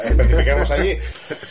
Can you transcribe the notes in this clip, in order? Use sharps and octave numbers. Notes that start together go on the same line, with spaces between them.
A#1